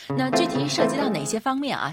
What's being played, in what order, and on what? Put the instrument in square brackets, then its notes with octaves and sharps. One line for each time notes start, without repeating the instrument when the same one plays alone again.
[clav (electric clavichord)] C#3
E3 A3 C4 F4
C#3
E3 A3 C4 F4
G#3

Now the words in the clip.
那具体涉及到哪些方面啊？